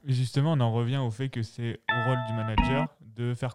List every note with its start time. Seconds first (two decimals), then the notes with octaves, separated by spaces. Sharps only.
1.89 E5 A5
2.58 D#3 B3 E5 G#5 A#5